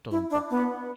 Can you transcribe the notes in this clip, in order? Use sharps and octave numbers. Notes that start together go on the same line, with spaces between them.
E4
D4
B3